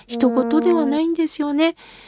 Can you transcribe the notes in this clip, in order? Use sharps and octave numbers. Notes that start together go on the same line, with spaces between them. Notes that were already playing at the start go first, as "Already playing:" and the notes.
A#3